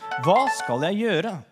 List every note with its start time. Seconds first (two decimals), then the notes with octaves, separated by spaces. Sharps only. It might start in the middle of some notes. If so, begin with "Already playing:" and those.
Already playing: C#4 A4
0.11 F#5
0.23 C#6
0.36 C6
0.47 A5
0.60 F#5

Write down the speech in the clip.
hva skal jeg gjøre